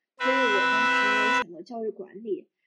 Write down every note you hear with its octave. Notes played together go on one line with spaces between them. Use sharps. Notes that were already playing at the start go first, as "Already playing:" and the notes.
C4 B4 E5